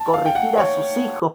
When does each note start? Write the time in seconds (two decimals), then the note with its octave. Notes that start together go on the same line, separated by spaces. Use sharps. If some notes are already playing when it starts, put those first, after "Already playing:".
Already playing: A5
0.14 F5
0.26 G5
0.35 F#5
0.57 C#5